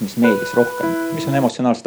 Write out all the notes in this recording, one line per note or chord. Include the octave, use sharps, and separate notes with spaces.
B4
E4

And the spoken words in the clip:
mis meeldis rohkem, mis on emotsionaalselt